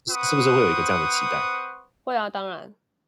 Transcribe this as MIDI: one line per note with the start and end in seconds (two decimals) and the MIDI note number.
0.10 1.85 60
0.10 1.85 71
0.10 1.85 72
0.10 1.85 78
0.10 1.85 85
0.10 1.85 87